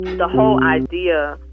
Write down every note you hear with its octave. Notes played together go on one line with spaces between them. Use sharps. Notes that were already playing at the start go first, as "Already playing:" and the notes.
Already playing: F#3
C3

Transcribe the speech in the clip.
the whole idea